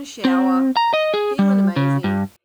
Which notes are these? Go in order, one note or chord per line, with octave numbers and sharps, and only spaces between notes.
C4
A#5
D#5
G#4
G3
C#3
G2